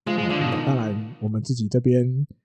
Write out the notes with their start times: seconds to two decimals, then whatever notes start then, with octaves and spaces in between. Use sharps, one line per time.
0.07 F3 G#3 F4
0.18 G#3
0.29 D3 F3 F4
0.41 B2
0.52 D#3 D#4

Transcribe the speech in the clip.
哦，那当然我们自己这边